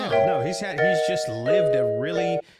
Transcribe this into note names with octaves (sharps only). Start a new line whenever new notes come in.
A#4 C#5 E5 G5
A#4 D#5 F#5 A6
G#4 B4 D#5
A#4 D5 F#5